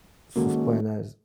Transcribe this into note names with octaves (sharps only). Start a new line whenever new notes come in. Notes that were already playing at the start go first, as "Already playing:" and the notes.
D#3 G#3 A#3 C#4 F#4 A4